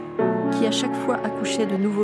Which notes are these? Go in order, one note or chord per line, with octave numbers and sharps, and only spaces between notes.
B2 F#3 A3
C#4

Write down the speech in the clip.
qui à chaque fois accouchaient de nouveaux